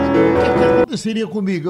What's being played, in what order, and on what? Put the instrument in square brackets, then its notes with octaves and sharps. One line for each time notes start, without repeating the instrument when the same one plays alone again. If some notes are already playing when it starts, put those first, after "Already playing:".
Already playing: [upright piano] E1 E2 C#4
[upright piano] E3 [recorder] A4
[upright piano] E2 [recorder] B4
[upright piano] E1 [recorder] B4